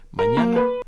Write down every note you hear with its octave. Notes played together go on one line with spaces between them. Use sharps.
A#4
A#3
B4